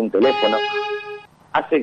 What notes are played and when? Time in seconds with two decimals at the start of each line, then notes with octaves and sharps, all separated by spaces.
0.23 G#4